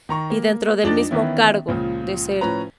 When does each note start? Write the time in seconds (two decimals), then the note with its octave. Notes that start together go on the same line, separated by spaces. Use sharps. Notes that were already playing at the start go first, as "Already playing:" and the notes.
0.09 D#3 A#5 C#6
0.30 A#3
0.83 F2 D4 D#4 A6
1.11 D#3 E3 B3 C#4 E4
1.68 C#2 A#2 C#3 F3
2.41 A2 F3 C#4 B4 A#5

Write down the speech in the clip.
y dentro del mismo cargo de ser